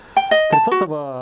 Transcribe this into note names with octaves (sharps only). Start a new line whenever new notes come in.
G5
D#5
A5
F#4